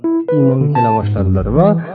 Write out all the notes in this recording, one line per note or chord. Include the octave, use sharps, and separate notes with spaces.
E4
B4
D3
A5
G#2
F#2
G#1
E3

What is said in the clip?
iymonga kela boshladilar va